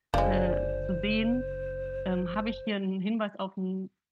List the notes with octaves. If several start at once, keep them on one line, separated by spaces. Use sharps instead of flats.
F#1 D3 F3 G#3 C5